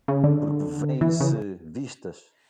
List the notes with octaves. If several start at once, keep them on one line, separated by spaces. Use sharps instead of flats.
C#3
D3
E3
C#3